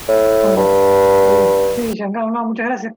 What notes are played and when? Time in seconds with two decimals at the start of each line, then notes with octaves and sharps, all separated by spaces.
0.08 A2
0.57 G2